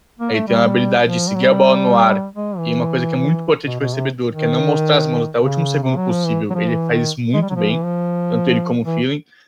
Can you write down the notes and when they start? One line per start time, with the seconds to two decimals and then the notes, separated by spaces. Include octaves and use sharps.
0.19 A#3
0.33 A3
0.48 G3
1.05 F3
1.28 G3
1.34 F#3
1.42 G3
2.36 G#3
2.58 E3
3.66 B2
3.80 B2
3.96 C3
4.31 D#3
5.40 C#3
5.83 C3
5.97 F#3
6.11 F3
6.27 E3
6.50 F#3
6.54 F3
6.69 E3
6.91 D#3
7.34 G#3
7.42 G3
7.49 F#3
7.56 F3
7.70 E3
7.85 F3
8.86 E3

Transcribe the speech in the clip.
Ele tem uma habilidade de seguir a bola no ar e uma coisa que é muito importante para o recebedor, que é não mostrar as mãos até o último segundo possível. Ele faz isso muito bem, tanto ele como o Feeling.